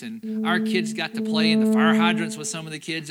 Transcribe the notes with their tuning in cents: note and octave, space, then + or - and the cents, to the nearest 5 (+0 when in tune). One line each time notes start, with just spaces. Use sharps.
A3 -10
A3 -15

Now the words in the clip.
And our kids got to play in the fire hydrants with some of the kids